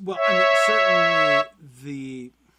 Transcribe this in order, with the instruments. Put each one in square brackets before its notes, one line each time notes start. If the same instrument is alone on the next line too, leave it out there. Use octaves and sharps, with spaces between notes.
[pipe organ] C#5 E5